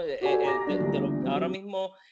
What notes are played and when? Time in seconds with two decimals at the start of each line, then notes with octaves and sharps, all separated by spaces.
0.21 F#4 G4 A4 D5 F#5 G#5
0.44 A#5 D6 A#6
0.67 F#3 D4
0.80 D2 A#2 E3 G3 B3
1.22 F#3 C4
1.39 F#3